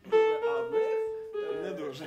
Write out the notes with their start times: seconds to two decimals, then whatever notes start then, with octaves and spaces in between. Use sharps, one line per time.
0.12 A4
0.42 A#4
0.72 A4
1.33 G#4